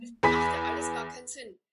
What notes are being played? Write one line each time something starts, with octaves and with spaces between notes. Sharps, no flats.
E2 G#4 B5 B6